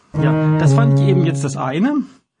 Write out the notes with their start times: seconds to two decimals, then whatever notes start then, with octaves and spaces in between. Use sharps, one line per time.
0.17 D#3
0.66 C#3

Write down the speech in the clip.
ja, das fand ich eben jetzt das eine,